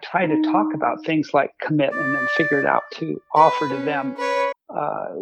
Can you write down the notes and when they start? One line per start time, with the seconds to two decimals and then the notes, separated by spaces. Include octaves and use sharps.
0.24 D#4
1.91 D5
3.36 B4
3.72 C#4
4.17 B4 C#5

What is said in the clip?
try to talk about things like commit and then figure it out to offer to them uh,